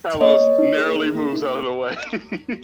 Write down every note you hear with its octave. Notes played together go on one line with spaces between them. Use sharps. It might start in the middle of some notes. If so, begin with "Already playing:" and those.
A#3 C#5 D#5
A#3
D#4
G#4
A#3
A#3
D#4